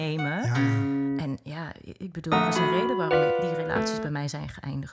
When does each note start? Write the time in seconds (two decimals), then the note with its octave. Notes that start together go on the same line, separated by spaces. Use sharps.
0.18 F#5
0.55 C#3
2.32 A#1 A3 F#5 A#5 D#6
2.56 F#4 B5
3.11 F4 B4 D5 F#5 B6
3.75 A3